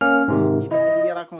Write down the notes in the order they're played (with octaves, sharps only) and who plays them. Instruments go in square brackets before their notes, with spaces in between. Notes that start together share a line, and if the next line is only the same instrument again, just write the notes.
[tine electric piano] A#3 C#4 F6
G#2 C3 D#3
[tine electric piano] E4 [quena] D#5